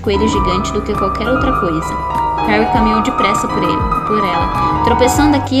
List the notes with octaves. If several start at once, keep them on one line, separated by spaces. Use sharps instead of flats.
F#2 D#3 B5
D6
D#6
D6
D#6
G#2 D#3 F6
D#6
D6
D#6
B5
A#5
G#2 D#3 G#5
F#5
A#5
D6
D#6
D#6
D6
F2 D#3 B5
D#6
D#6
D6
B5
G#5
D6
G#2 D#3 B5
A#5
F#5
G#5
G#5
F#5